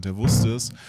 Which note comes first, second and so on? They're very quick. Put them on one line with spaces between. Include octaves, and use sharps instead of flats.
C#3 F3 A2 A#3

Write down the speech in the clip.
Der wusste es